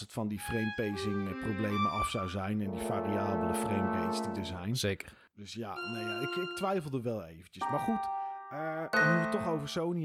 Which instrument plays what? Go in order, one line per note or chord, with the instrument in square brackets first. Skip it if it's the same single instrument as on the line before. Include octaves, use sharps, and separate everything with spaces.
[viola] G#5
G4
C4
D6
[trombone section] A#2 C#3 A3
[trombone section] F4 [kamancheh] F6
[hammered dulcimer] G4 A#5
[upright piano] A3 C5 D#6 [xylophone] F#6 A#6